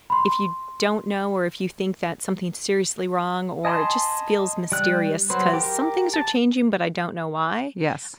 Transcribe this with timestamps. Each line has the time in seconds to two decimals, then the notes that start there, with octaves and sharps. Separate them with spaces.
0.10 B5 C6
3.65 D#5 G#5 A5 B5 C6
4.72 G3 F#6
5.30 F#3 B4 C5
5.54 G4 A#4
6.14 A5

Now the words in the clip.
if you don't know or if you think that something's seriously wrong or it just feels mysterious because some things are changing but i don't know why Yes.